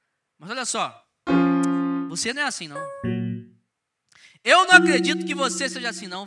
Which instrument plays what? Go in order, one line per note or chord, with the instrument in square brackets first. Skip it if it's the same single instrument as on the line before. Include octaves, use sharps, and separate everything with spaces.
[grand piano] F3 C#4 F4
[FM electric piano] C#5
A#2 F#3
[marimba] F#3 E4 F4